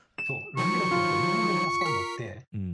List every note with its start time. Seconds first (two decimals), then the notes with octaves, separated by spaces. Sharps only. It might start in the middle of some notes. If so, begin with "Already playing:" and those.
0.18 E7
0.57 D#3 F3 F#3 C#6
0.91 F4
1.81 A#4 B6